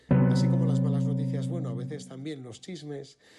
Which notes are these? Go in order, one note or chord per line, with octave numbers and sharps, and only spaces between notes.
C3 F#3 B3